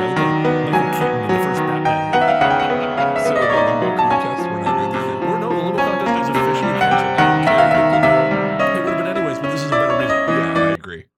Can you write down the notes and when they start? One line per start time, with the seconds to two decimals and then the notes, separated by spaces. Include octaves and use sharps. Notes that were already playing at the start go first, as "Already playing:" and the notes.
Already playing: F#3 D4
0.16 D#3
0.45 B3
0.73 F#3 G#5
1.01 B3
1.29 F#3
1.57 D#3
1.85 D#4 G5
2.13 B3 F#5
2.21 E5
2.28 F5
2.41 C#3 F#5
2.50 G5
2.60 F#5
2.70 B3
2.97 C#3 F5
3.16 E5
3.25 B3
3.36 D#5
3.42 D5
3.50 C#5
3.53 D#4 D5
3.82 F#3
3.99 A5
4.11 C#4 G#5
4.38 F3
4.66 C3 A5
4.94 C3
5.22 F3
5.50 F3
5.78 C#4 G#5
6.06 A#3
6.35 C3
6.63 G3
6.81 F#5
6.91 C3 G5
7.18 D#3 F#5
7.47 D#3 E5
7.58 F5
7.71 D#3 E5
7.93 F5
8.03 C3 E5
8.31 G3
8.59 C#4 D#5
8.87 E4
9.15 E4
9.44 C#4
9.72 E4 D5
9.90 C#5
10.00 C#4
10.09 D#5
10.28 E3 D#5
10.55 E3 D5